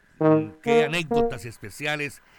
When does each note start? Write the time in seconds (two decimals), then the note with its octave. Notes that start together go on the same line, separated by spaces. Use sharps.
0.21 D#3
0.67 A#3
1.11 A#3